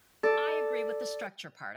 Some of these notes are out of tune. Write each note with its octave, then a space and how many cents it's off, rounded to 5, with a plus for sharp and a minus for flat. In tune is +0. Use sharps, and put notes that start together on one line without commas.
A4 +0 D5 +0